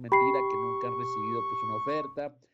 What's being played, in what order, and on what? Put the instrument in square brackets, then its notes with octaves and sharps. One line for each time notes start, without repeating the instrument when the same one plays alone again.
[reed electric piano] G4 [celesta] B5 C7 [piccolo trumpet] C#6